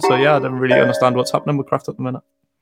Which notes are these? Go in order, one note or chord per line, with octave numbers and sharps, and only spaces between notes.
E4 G4 G#4 F#5 A#5
C#4 C#5 D#5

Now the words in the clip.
So yeah, I don't really understand what's happening with Krafth at the minute.